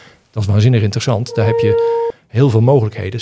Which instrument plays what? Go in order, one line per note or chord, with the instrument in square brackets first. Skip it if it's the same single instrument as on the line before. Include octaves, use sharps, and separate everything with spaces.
[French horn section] A#4